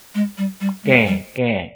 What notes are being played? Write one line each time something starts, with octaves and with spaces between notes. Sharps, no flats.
G#3
G3
G3
G#3
G3